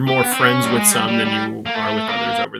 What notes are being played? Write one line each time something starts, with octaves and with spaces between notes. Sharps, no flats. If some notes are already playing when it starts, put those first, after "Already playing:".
G4
B3
C4
C#4
G3
G#3
G3
G3
G3
A#3
A3
A#3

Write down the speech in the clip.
more friends with some than you are with others over